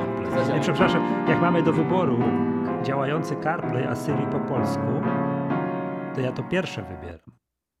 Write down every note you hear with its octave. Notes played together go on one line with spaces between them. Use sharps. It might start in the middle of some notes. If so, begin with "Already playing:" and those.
Already playing: A#2 C#3 G3 C4 E4
A#2 C#3 G3 C4 E4
D3
G#3
F3 G3 A#3 D4 F4
G3
C#3 F3 A#3 D4 F4
C3
A2
A#2 E3 G3 B3
B2
A#2
G#2 E3 G3 B3
E3 G#3 C4 F4
E3 G#3 C4 F4
C3 D#3 G#3 B3 E4
A2 C3 D#3 G#3 B3 E4
A2
G#2 C#3 F3 A3 C#4
A2
A#2 C#3 F3 A3 C#4
D#3 F#3 A#3 C#4 F4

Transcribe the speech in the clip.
CarPlay. Ja, przepraszam, jak mamy do wyboru działający CarPlay, a Siri po polsku, to ja to pierwsze wybieram.